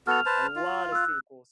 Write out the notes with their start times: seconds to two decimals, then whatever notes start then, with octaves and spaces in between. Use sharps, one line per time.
0.07 B3 F#4 A4 F6 F7
0.26 B4 C5 A5
0.56 F4
0.92 E6 F#6